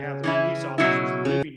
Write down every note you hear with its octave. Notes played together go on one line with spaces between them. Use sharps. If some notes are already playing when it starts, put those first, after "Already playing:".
Already playing: C#3
E3 C#4 E4
B2 F#3 C#4 E4
C#3